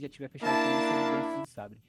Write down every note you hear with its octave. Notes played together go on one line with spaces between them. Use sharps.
A#3 D4 E4 A5